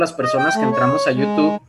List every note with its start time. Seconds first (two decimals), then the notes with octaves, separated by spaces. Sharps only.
0.23 D#5
0.37 G5
0.54 A3
0.72 C#5
1.14 G#3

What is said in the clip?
las personas que entramos a YouTube